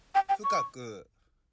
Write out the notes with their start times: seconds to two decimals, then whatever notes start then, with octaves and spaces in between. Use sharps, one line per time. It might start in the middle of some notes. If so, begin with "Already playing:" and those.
0.15 G5
0.29 G5
0.44 C#6